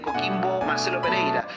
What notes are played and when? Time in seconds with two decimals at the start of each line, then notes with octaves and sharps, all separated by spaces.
0.07 G#5
0.14 B2 A3 D4 F#5
0.61 B2 A3 D4 G#5
1.03 B5
1.07 B2 F#3 A3 A5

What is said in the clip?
Coquimbo, Marcelo Pereira.